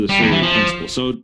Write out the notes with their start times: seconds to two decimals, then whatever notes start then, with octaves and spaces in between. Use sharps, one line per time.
0.09 G3
0.20 E2
0.32 E3
0.43 F3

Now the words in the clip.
the sort of the principles. So